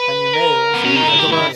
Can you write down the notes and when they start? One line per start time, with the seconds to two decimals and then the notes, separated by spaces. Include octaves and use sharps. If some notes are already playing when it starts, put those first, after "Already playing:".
Already playing: B4
0.33 A#4
0.74 B3
0.85 C#4
0.96 D#4
1.08 E4
1.19 G4
1.32 E4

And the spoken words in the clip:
Año y medio, ¿eh? Sí, Ya sí, toca sí.